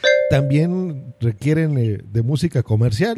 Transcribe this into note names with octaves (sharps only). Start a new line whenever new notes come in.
C5 D5 G6 C7